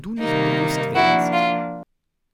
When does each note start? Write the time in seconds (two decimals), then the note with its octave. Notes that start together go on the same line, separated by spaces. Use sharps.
0.20 C3 D#3 G3 A#3 D#4
0.95 F3 A#3 D4 E4 F#4
1.33 F4